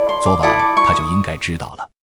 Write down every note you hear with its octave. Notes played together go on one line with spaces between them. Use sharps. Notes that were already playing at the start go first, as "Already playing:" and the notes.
Already playing: E4 A4 D5
C6
D6
E4 A4 D5 D#6
D6
C#6
D#6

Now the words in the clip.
昨晚他就应该知道了。